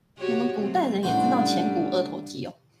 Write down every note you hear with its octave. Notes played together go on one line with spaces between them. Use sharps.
F#4 G4 C#5
F#3 A3 C4
A1 G3 D4 F#4 C5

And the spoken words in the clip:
你们古代人也知道前股二头肌哦？